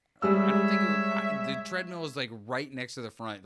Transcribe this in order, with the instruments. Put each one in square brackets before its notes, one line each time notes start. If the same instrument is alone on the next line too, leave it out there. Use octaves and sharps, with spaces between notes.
[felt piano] G3 G#3 E6 [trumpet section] C#5 E5